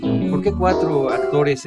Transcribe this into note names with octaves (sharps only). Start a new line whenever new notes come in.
A#2 G#3 A#3 C4 E4
F#3 C#4
D#2
C#4 D#4 E4 F#4 G#4 A#4
F#4 G4 C5 E5 F5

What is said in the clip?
¿Por qué cuatro actores?